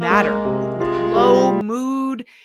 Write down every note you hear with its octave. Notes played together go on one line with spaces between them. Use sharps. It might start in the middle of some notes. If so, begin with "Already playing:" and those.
Already playing: A#3 A#4
G#3
C3
G#3 F4
G3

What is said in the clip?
matter L- low mood